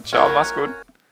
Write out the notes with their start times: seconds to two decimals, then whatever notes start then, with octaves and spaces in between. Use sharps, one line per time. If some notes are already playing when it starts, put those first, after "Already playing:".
0.13 C#4 F#4 A#4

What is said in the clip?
Ciao, mach's gut.